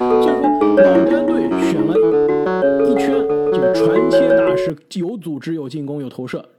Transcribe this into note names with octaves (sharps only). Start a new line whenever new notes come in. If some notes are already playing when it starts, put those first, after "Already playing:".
Already playing: B2
A4
E5
D4
G#2 G#4
C#5
F#2
E4
E2
E4
E2 E4
E4
F#2
E4
G#2
E4
A4
E3
D3 A4
D3 F#4
F#3 D5
C#3 C#5
A4
F#5
A4
D3 A4
A4
F#3
C#5
E3
A4
F#4
C#5
C#5
F#4